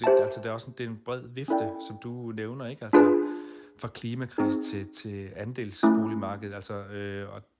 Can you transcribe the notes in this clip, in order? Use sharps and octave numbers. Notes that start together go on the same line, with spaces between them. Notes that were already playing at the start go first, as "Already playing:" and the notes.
G4 C5 E5 A5
C#4 E4 A4 D5 G5
D4 F4 G#4 B4
C4 D#4 G#4
A3 C#4 E4